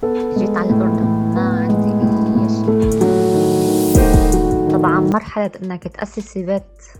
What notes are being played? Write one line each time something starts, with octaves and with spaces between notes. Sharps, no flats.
B3 A4
G#3
A2
A2
B3
G#3
A2
A2
A3
F#3
D#3
D#3
A3 F#4
F#3
D#3